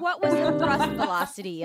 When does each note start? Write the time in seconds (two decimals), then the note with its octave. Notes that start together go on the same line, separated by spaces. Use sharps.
0.23 C3 D4
0.45 D#3
0.66 C#2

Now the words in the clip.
what was the thrust velocity